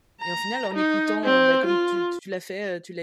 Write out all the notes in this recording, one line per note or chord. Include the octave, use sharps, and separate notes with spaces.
A#5
D#4
C4
F4